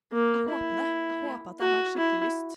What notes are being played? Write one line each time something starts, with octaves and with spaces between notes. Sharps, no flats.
A#3
E4
F#4
E4